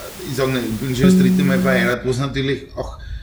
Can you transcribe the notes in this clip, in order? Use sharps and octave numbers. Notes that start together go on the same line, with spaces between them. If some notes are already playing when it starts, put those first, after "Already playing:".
F#3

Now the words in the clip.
ich sage, ich bin schon das dritte Mal verheiratet, was natürlich auch